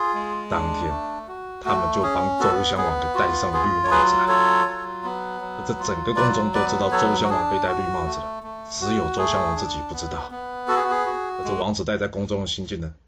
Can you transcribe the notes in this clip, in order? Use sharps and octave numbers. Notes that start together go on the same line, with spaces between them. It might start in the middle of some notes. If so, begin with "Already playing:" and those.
Already playing: F4 G#4
G#3
D4
A3
F#4
A3 F#4
C#4 G#4
B3 F#4 A4
B3 G#4
F4 F#4
F4 G#4
C#5
F#3 G#4 B4
F4 A4 C#5
F#3
B3
F#3
F4
F#3 B4 D5
B3 B4 D5
F#3 A4 C#5
F#4
D4 G#4
F#4
A3
A3
F#4
A3 G#4
D4
B3
B3
F#4 A4
G#4
F#4
G#4
F#4
G#3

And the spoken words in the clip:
当天，他们就帮周襄王给戴上了绿帽子了。而这整个宫中都知道周襄王被戴绿帽子了，只有周襄王自己不知道。而这王子带在宫中的心境呢，